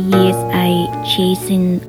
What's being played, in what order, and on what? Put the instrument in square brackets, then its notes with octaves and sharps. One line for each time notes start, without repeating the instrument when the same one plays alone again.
[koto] A#2 [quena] G#5